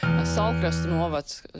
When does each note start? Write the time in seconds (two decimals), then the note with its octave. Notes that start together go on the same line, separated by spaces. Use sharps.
0.03 E2 F6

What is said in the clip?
Salkrastu novads,